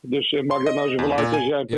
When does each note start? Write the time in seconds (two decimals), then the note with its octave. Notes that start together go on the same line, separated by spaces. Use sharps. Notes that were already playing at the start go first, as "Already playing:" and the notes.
0.51 C6
0.66 D#5
0.99 E2
1.18 A#2
1.34 G#5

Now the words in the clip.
Dus uh, maakt dat nou zoveel uit als jij een Ja.